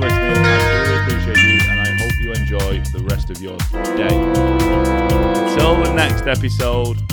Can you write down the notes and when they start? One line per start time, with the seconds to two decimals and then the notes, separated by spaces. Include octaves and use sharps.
0.02 F4 D#5
0.29 E3 A#4
0.44 D#4 F6 G#6
1.35 A6 D7 F7
3.73 F2 B2 F3 G3 B3 E4